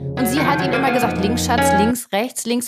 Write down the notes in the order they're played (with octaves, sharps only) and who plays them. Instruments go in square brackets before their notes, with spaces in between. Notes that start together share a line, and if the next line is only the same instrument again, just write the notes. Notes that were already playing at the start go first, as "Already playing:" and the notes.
Already playing: [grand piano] F1 F2 C#3
[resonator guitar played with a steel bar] F#3
D#3
F3
F#3
A#3
B3
[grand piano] F2 F3 A#3 D#4
[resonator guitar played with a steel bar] C#4